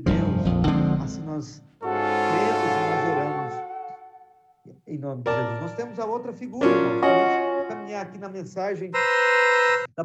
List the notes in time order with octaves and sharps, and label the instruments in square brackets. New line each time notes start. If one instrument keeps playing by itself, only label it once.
[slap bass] F1 E2 G2 F3
A#1 F2
D3 F3 G#3 C4
[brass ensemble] G#2 C#4 F4 [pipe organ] F#4 [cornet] A4 [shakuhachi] F#5
[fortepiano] A#4 D5 A5
[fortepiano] F#3 C#4 D4 [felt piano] F4 A#4
[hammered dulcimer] C#4 [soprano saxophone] F#4 [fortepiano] D#5
[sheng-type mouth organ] B4 C5 A#5 C6 E6